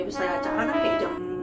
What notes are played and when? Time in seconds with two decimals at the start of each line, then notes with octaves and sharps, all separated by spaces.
0.15 C#4
0.44 D#4
0.72 E4